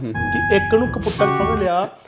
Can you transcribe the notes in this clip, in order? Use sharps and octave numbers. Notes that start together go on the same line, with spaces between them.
F#1 E2 A#2 G#5
D#1 A#1 E3
C#3 F#4 G4 C#6
G1 D#2 A3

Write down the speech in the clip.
ਕਿ ਇੱਕ ਨੂੰ ਕਪੁੱਤਰ ਸਮਝ ਲਿਆ